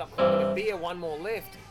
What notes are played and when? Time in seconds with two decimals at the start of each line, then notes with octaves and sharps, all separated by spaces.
0.18 G2 E3 G3 C4 E4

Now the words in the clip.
up calling a beer one more lift.